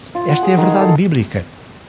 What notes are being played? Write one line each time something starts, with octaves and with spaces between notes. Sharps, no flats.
F4
F#5
G#4
D#3
A4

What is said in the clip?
Esta é a verdade bíblica.